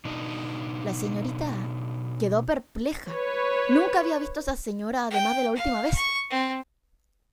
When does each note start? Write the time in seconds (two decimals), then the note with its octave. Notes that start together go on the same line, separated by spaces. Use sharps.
0.05 B2 D4 D#4
3.10 B4 C#5
5.10 G5
5.56 F5
5.95 C#6
6.30 C4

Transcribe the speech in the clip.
La señorita quedó perpleja. Nunca había visto a esa señora además de la última vez.